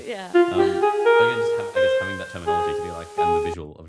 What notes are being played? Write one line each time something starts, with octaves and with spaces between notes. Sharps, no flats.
F4
G4
G#4
A#4
C5
G#4
G#4